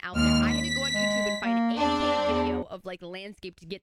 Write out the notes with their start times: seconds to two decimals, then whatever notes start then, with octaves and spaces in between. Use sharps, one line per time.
0.14 D#2 G#3 F6
0.50 B6
0.94 G#3
1.45 A#3
1.77 E2 C4 D4
2.24 E2